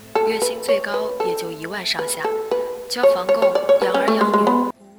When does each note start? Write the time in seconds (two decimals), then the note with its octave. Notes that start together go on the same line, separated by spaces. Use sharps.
0.15 A4
0.42 B4
0.68 C#5
0.94 B4
1.20 A4
1.99 B4
2.24 A4
2.51 B4
3.03 C#5
3.29 C#5
3.42 C#5
3.55 D5
3.69 C#5
3.82 B4
3.94 C#4
4.08 A3
4.21 G#3
4.34 G#3
4.47 B3